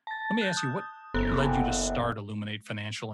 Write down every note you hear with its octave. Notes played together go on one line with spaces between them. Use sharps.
A5 A6
F#6 G6
D#6
F#1 B3 A4 F#6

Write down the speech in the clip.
Let me ask you, what led you to start Illuminate Financial?